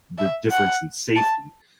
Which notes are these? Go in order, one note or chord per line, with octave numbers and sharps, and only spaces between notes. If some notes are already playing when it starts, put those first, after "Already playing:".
E5
F#5
A5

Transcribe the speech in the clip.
the difference in safety.